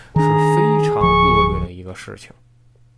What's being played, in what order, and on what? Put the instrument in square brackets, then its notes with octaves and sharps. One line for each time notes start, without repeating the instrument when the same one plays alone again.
[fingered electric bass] D#3 D4 [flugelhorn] G#4 [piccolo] A#5
[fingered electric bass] D1 F3 [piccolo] C#6